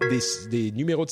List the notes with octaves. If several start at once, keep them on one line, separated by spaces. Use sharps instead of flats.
F#4 A#4 G#6 B6 C7